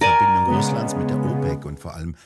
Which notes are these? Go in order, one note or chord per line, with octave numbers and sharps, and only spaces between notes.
A#4 D5 G#5
C#3 G#3 B3